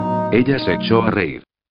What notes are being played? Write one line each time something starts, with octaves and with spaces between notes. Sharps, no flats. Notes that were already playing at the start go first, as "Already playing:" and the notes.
Already playing: A2 F#3 B3 D#4
B2 F#3 A3 D#4